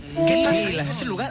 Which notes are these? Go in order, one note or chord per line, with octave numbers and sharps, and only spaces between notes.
E4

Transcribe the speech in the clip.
¿Qué Sí, pasa ahí la- en ese lugar?